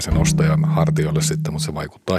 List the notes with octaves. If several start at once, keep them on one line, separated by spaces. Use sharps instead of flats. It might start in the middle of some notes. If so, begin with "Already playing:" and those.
D#3 F#3